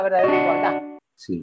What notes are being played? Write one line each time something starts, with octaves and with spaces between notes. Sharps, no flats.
D4 F#4 D#5 F#5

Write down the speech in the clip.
verdadera igualdad. Sí,